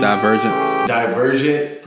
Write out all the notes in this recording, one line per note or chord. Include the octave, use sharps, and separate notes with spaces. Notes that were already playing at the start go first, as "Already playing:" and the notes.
Already playing: G4
C#3 E3 A3